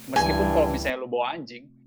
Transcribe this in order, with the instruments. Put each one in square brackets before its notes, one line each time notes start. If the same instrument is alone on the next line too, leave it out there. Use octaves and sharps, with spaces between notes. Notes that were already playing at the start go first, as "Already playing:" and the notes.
[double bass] C#2 E3 [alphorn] G2 [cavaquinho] G#5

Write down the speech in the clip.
Meskipun kalau misalnya lo bawa anjing,